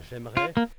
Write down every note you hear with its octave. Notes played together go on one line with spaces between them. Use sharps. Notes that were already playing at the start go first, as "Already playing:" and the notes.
F4
A#3